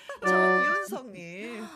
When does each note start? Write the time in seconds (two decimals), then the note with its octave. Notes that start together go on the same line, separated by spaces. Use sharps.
0.25 F#3 D5